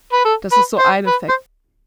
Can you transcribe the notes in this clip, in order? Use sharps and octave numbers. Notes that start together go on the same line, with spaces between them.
B4
A4
B4
C5
B4
C5